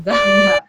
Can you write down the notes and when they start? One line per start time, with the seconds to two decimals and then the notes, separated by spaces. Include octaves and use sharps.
0.12 D5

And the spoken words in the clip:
да, да. Да,